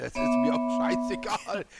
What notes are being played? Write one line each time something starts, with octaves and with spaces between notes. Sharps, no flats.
B3 C#5 E5 B5 D6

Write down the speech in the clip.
es ist mir auch scheißegal.